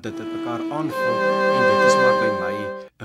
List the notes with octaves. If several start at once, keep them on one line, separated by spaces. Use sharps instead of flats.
E4
G3 C5